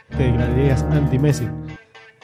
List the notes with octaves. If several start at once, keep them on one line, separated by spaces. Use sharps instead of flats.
D2 A#2 D#3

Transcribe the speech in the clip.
te declararías anti-Messi.